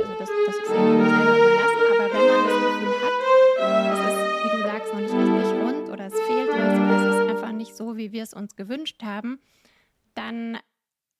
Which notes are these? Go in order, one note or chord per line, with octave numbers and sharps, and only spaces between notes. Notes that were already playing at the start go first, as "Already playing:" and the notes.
Already playing: A4
G#4
D#3 G3 A#3 D#4 A4
A#4
A#4
G#3 B3 D#4 C5
B4
B4
C5
G3 A#3 C#4 E5
D#5
A4
G3 B3 E4
A4
G3 A#3 D4
A#4